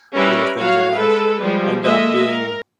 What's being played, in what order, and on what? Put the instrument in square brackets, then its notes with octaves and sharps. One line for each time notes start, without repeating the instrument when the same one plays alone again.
[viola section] G3 C#4 E4 A#4 B4 E5
F#3 F#4 C#5 F5
G#3 A4 B4
F3 G3 G#3
G#3 A#3 A4 D#5 E5
A#4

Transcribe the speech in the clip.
little things in life end up being